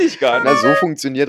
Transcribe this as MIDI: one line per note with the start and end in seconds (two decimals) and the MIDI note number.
0.32 0.43 70
0.47 0.61 74
0.47 0.61 85
0.63 0.78 73
0.63 0.83 75